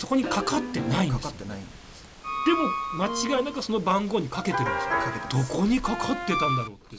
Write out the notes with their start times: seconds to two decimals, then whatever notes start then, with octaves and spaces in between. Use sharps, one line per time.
0.24 D#4 F4 C5 D5 F5
0.38 G4 G#4
0.57 B3
0.77 D3 A#3 C4 E4
2.24 C#6 D#6
3.04 A#3 C6
4.34 F5
4.50 G4 B4 C6
4.66 C#4 A#4 C5
4.90 E4 G#4 A#4 C#5
5.86 F4
6.31 D6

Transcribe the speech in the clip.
そこにかかってないんかですよかってないんでも間違いなくその番号にかけてるんですよね。かけてどこにかかってたんだろうって。